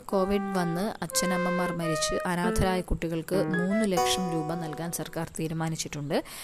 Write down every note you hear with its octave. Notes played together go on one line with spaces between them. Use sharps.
G4
C5
D#5
A3
D#3
G#4 G#6
E5
B3 F#4 F#5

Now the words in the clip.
കോവിഡ് വന്ന് അച്ഛനമ്മമാർ മരിച്ച് അനാഥരായ കുട്ടികൾക്ക് മൂന്ന് ലക്ഷം രൂപ നൽകാൻ സർക്കാർ തീരുമാനിച്ചിട്ടുണ്ട്.